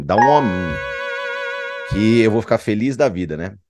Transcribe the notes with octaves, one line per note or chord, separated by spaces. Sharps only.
B4 C#5 G#5 A#5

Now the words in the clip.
Dá um hominho. Que eu vou ficar feliz da vida, né?